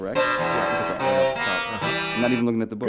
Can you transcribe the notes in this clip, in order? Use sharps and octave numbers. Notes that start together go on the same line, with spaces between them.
B2 D4 C5
E2 B2
C3
A#3 B3
E3 G3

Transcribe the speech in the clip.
Correct. Right. Look at that right off the top. Uh-huh. I'm not even looking at the book.